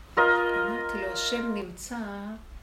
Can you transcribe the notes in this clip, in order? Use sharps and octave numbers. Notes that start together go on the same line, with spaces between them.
F4 A#4 D#5